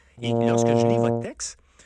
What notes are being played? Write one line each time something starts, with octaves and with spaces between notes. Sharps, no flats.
A#2